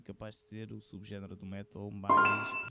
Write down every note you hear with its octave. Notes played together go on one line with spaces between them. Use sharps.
C6
F6
E7